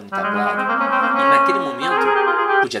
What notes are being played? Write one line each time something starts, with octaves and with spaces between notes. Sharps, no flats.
G3
G#3
G#3
G#3
C4
A#3
C#4
C4
A#3
C#4
C4
G#4
A#4
G#4
G4
F4
G#4
G4